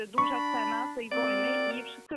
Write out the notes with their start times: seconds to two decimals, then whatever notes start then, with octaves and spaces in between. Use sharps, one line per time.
0.18 D4 B5 C#6
1.11 A#3 C4 F#4 A#4 D5